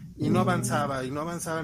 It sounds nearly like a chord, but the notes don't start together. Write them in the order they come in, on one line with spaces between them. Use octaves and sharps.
B2 G#3 G3